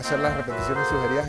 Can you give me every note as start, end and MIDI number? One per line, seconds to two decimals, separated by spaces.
0.04 0.43 51
0.04 0.43 53
0.04 0.43 57
0.04 0.43 58
0.04 0.43 60
0.50 0.72 52
0.50 0.72 54
0.50 0.72 65
0.50 0.72 70
0.50 0.72 71
0.50 0.72 76
0.75 1.22 58
0.75 1.22 66
0.75 1.22 68
0.75 1.22 69
0.75 1.22 72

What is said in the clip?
hacer las repeticiones sugeridas